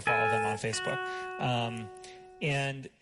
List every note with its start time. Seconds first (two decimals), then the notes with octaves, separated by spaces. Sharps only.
0.07 A4 A#4 G#5
0.73 F#4